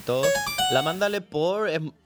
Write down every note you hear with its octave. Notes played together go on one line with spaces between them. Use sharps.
C#5
G#5
D6
F#5